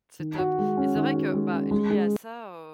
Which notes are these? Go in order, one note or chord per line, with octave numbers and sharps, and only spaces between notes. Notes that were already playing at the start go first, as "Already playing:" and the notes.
D#3
F#4
G#3
C#4
D#3
F#4
G#3
C#4
G#3
G#3